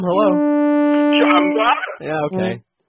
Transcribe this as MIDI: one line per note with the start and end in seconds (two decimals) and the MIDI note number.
0.15 1.76 62
2.32 2.49 54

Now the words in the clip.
hello. Yeah, okay.